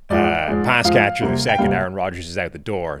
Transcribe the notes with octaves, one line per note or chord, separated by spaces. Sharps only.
G#2 F3 G#3 D5
G#2 F3 G#3
G#2 F3 G#3 F5
D2 C3 G3 A#3
G5
D2 C3 G3 A#3 F5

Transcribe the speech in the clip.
Uh, pass catcher, the second Aaron Rodgers is out the door.